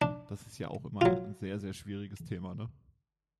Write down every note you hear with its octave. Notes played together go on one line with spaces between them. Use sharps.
D4
F#3 F4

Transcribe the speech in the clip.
das ist ja auch immer ein sehr, sehr schwieriges Thema, ne?